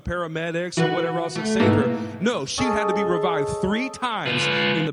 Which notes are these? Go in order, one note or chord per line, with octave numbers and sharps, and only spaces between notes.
E3 F#4 B4
A3
G#2 B2 E3 A3 A#3
C#4 G#4 A4 D#5
F4 B4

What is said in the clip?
paramedics or whatever else that saved her. No, she had to be revived three times in the